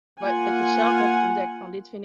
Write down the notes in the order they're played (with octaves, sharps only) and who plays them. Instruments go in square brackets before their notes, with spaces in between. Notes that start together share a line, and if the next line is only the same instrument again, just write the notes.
[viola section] A#3 F4 F#5 G#5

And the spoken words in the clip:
dat je zelf hebt ontdekt van dit vind